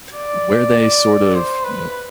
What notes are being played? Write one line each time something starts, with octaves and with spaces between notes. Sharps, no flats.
D5
C5
B4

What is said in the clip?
where they sort of, you know,